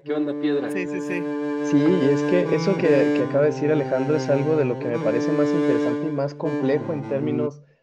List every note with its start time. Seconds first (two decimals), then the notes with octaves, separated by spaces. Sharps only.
0.03 D3
2.43 E3
2.77 C3
2.82 D3
3.22 C3
4.81 D3
4.91 E3
5.02 D3
6.40 D3
6.60 C3
6.81 A2
7.01 A2
7.15 A2
7.20 B2